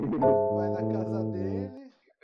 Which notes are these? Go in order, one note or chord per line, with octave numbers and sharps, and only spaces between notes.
G2 G#4 C5 E5 A5
G#2
A2
A2
G2